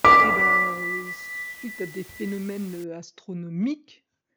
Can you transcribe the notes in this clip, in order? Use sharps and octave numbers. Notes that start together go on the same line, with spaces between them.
D6 B6